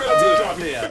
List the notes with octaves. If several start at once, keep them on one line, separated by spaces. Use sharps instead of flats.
D#5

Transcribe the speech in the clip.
hela Det är klart tiden.